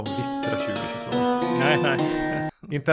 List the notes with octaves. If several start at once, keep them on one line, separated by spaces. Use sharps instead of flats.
C#4
D5
E5
A#3
B3
F3
A5
D#3